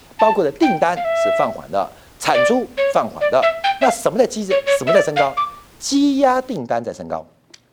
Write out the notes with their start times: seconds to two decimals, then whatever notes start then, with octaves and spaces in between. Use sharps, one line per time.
0.19 A5
0.63 G5
0.97 F5
1.05 E5
2.34 D5
2.77 C#5
3.21 D5
3.42 E5
3.64 G5
3.81 E5
3.86 F5
4.51 C#5
4.66 C#5
4.87 E5
4.95 D5
5.16 F5
5.37 D6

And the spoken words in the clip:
包括的订单是放缓的，产出放缓的。那什么在积着？什么在升高？积压订单在升高，